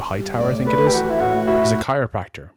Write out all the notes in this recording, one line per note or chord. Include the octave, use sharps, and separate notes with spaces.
G3
A2 D5
A3 B4
G4
E3 F#4
E4
A2 F#4
E4 F#4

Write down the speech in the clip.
Hightower, I think it is. He's a chiropractor,